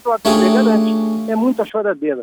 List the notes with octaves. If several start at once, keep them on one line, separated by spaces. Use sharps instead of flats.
A3 C#4 D4 F4 G4 G#4